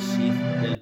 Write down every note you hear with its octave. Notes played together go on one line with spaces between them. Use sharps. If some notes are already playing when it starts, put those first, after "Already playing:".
Already playing: B2 G3 B3 D5
C3 E3 B3